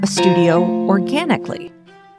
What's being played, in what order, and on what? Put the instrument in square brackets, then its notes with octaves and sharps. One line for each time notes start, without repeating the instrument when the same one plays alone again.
[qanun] F3 G#5 A#5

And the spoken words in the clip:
a studio organically?